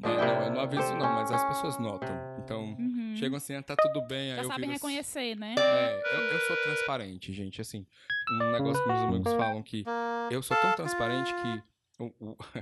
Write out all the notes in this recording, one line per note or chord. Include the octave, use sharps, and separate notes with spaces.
G#2 F3 D4 D#5
C3 A#3 E4 G5
G4 A4 C5
C#4
C#4
C3
D#5
C4 D5
A#4 B4
G#6
E6
D5
C#3
B4
F#4
F#2
A#3
G5
A#3
A4 F5 A5
F4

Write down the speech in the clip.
É, não, eu não aviso não, mas as pessoas notam. Então, Uhum. chegam assim, ah, tá tudo bem, Já sabem viro reconhecer, né? É, eu, eu sou transparente, gente, assim, um negócio que meus amigos falam que eu sou tão transparente que o- o-